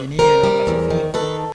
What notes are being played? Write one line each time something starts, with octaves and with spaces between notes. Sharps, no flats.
G3 A#4 C5
G3
E2
D#3
D#3 A4 B4